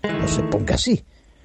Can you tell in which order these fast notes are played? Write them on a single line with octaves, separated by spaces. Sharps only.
G#3 E3 D#3 A3